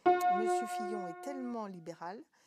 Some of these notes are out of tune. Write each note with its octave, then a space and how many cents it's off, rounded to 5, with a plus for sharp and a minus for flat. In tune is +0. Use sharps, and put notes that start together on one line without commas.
F4 +45